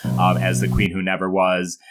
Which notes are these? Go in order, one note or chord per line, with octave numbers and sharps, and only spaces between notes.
B1